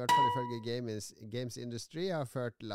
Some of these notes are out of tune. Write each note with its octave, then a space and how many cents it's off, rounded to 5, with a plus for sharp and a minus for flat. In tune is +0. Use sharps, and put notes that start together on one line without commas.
B5 -25